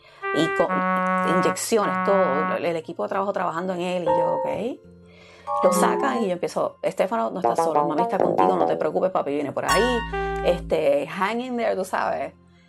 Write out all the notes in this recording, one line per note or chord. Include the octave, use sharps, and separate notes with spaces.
G4
F#3
F#3
C5 A5 A#5
D5 G#5 A#5 C#6 D6
F#3 G#3 C5 C#6 D#6
F4 G#4 A5 B5
A3 G5 C6
B4
A#2
E3
D3
A#3
G#1
F#2
E2
A1 A#5 C#6 F#6 A6
G4